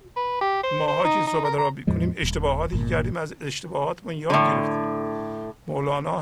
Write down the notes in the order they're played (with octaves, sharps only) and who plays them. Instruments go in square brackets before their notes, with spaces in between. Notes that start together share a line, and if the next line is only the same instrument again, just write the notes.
[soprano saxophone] B4
G4
C5
C5
D#4
D#4
A#4
A#5
[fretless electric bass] E2 A2 F3 G#3
D#1
G1 A#2
[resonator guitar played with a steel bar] A2 D3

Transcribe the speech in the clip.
ماها چیز صحبت را کنیم اشتباهاتی که کردیم از اشتباهاتمون یاد گرفتیم. مولانا